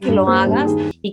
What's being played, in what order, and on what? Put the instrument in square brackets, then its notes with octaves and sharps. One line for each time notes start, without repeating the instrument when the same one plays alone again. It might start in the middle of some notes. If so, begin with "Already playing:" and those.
Already playing: [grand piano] G3
G2
A#3 C5
G2
G4
D#3 G#4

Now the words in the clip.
que lo hagas y